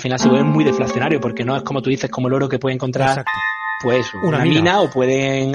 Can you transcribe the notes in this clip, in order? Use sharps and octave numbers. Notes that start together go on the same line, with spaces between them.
A3 A#3 C#4 G4 C5 F5
G4
C#5
A5 C6 D#6 A6 A#6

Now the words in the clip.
final se vuelve muy deflacionario, porque no es como tú dices, como el oro que puede encontrar pues una, mina. o pueden